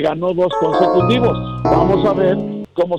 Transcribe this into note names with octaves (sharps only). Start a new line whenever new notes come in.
A4 C#5
D#4 F4 F#4 C5 C#5
B1 D#6
C3 D#3 D#4 E4 F#4 A4
D#3 C#4
G#3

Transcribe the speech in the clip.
ganó dos consecutivos. Vamos a ver cómo